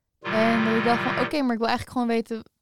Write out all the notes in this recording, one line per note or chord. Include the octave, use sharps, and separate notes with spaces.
A2 C3 D#3 F#3 G3 F4